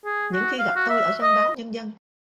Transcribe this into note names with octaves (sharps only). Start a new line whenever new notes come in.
G#4
F#4
F5
F#4
E5
D#5